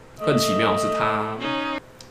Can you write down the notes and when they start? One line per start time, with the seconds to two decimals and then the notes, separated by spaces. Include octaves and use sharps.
0.21 A3 D#5
1.40 C#4 D#4